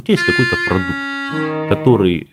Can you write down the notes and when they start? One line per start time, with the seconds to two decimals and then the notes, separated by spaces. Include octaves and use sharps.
0.17 F4
0.69 C#4
1.33 D#3